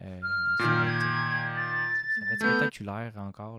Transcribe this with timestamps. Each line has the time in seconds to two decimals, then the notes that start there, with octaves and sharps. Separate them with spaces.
0.23 F6
0.59 A#2 D#3
0.86 G#6
1.56 A6
2.41 A3 B3 G6